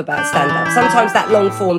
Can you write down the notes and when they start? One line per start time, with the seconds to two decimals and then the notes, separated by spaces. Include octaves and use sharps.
0.11 F#6
0.17 D4 G6
0.33 E3
0.42 A6
0.49 E3
0.66 E4 G6
0.81 F#3
0.98 G4
1.14 B3 E6
1.29 A2
1.47 A2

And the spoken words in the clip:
about stand up. Sometimes that long form